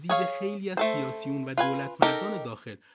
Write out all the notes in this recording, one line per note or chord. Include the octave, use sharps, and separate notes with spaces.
G#4 C#5 F5
A3 A4 C5
F4 B4 G#5
D#4 G4 A4 A#4